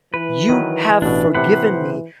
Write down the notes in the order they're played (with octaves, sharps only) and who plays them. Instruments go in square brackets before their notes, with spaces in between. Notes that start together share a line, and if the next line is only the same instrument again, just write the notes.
[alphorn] E3 [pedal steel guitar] B4
[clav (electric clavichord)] D#3 F#3
[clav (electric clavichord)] A1 B2 [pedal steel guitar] D4
[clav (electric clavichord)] A2 C3 [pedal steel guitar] C5 F#5 B5